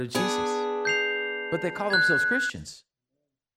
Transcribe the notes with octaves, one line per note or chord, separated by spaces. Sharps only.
B3 D4 G#4
G6 C7 F7
F#6 G#6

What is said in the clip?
of Jesus. But they call themselves Christians.